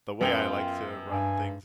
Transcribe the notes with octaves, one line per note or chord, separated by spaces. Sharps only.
F#2 B3 F4 G5 F7
G2 G#5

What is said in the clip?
the way I like to run things